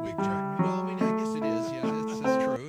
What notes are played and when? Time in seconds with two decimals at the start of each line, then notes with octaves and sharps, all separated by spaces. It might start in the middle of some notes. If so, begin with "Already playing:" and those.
Already playing: E4
0.18 G3
0.59 F#3
1.01 A3
1.42 E4
1.83 A3
2.24 C4